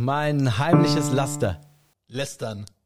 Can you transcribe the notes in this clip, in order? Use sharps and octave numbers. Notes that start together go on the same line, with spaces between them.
D3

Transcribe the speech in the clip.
Mein heimliches Laster. Lästern.